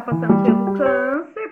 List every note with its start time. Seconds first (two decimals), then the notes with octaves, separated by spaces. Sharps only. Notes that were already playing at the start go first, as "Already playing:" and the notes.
0.11 E3
0.29 G3
0.48 G3
0.67 G4
0.86 C#5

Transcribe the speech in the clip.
passando pelo câncer,